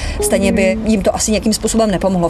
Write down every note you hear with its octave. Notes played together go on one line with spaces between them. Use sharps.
G#4
A#3
A#3
A3